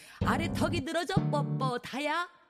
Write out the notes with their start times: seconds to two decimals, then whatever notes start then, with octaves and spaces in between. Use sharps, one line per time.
0.21 D1 G1 C2 F#2
1.16 D3 D#3 F#3 A3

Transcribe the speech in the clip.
아래 턱이 늘어져 뻣뻣하야,